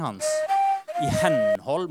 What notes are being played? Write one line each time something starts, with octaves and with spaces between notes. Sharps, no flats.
D#5
G5
D#5
F5
D#5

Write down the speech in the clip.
hans i henhold